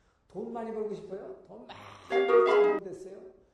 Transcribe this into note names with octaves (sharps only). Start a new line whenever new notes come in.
G4 C#5 F5
F#4 A#4 D#6
G#4 E5 F5 B5
D#4